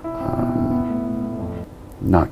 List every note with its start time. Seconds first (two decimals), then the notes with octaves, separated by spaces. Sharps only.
0.04 E4
0.21 C4
0.38 B2
0.55 E4
0.71 B3
0.89 A2
1.06 A2
1.23 A2
1.39 F2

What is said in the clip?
um, not